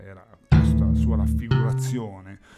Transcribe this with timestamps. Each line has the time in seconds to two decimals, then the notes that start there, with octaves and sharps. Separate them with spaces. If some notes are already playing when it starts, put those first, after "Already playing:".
0.51 D2 A2 D#3 E3
1.51 C3